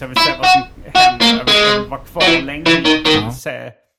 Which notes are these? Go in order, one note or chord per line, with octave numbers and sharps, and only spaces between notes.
E4
F#4
F#4
A#3
G#3
F#3
E3
E3
D#3
D#3